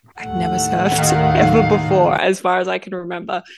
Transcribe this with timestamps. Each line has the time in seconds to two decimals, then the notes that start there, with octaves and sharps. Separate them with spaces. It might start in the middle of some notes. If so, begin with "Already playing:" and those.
0.20 D#2 A2 A3 F#5
0.98 D#3 F5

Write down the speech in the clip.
I've never surfed ever before, as far as I can remember.